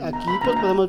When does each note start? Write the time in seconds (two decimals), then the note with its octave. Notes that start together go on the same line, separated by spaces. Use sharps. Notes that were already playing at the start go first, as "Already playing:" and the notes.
Already playing: B3 D4 G4
0.13 A#5
0.28 B5
0.41 A#3 D4 F#4 A#5
0.56 A#5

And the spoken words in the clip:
Aquí pues podemos